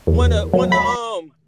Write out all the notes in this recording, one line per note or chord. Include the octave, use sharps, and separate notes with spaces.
E2
F#3
B5